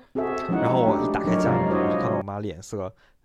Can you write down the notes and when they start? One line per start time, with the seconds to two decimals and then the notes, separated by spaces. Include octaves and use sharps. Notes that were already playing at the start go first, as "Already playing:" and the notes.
0.15 C4 F#4 G#4 A4 E5
0.49 F3 G#3 C#4 D#4 E4 F#5
0.86 A3 D4 G4
1.25 F3 F#3 D4 D#4 A#4 C#5
1.44 C3 G#3 F4 D5 F5
1.70 D4 E4 F#4 C5 C#5 D#5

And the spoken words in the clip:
然后我一打开家门，我就看到我妈脸色